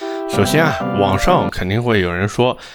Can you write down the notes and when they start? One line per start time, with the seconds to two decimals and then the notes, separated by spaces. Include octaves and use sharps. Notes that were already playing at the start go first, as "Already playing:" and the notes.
Already playing: E4 G4
0.33 C3 G3 B3 D5 F5
0.45 E5 G5
0.63 F5
0.69 E5 G5
0.80 C3 G3 B3 D5 F5
1.27 D3 G3 B3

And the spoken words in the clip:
首先啊，网上肯定会有人说，